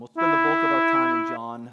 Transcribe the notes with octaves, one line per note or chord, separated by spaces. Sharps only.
E4